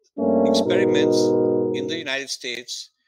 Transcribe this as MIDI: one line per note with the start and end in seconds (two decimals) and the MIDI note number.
0.18 0.62 43
0.18 0.62 57
0.18 0.62 58
0.18 0.62 61
0.64 2.02 44
0.64 2.02 47
0.64 2.02 63
0.64 2.02 70